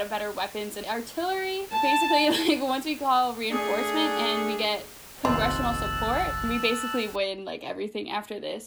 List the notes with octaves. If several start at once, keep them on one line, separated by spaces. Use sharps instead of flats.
A5
A3 D4 G#4
F1 A#1 D#2 C4 F4 A5 E6 F#6